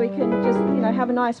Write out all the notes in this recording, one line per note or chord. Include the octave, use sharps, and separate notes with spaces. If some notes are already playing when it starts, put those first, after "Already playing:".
Already playing: G3
E4 G#4
G#4 B4
G4 A#4
E4 G#4
C#4 E4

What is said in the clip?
we can just, you know, have a nice